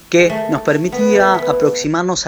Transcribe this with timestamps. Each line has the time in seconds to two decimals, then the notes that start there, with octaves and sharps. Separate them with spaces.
0.19 G#3
0.30 A3
0.92 B3
1.13 A3
1.34 B3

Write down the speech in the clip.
que nos permitía aproximarnos